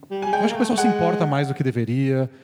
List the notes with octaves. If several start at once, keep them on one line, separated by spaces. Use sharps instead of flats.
G3
G3 G#5
G#3 G5
A#3
A3
A3
G#3 F#5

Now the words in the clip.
Eu acho que o pessoal se importa mais do que deveria.